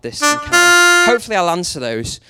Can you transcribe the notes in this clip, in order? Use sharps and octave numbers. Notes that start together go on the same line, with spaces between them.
D4
F4